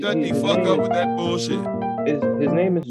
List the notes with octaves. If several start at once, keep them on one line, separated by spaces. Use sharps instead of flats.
A#3 C5
A#2 D5
G3 E5
A#4
A#2 E5
F5
A#3 G5
A#2
G3
E5
A#2
G5
A#3 E5
D5
A#2 C5
C5
F3 D5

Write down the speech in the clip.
Shut he- the fuck up is, with that bullshit. is his name is